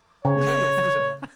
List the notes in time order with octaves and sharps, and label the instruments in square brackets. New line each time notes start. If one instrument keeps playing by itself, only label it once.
[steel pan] C#3 [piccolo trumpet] C#5